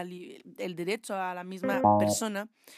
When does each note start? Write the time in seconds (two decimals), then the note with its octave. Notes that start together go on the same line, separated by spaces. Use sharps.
1.64 C4
1.74 C4
1.84 G#2